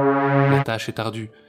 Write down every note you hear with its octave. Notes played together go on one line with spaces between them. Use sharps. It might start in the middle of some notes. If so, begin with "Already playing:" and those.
Already playing: C#3